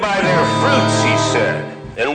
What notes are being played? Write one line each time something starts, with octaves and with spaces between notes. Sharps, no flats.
A2 D3 A3 C4 D#4 E4 G4 C5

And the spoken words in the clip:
by their fruits, he said. And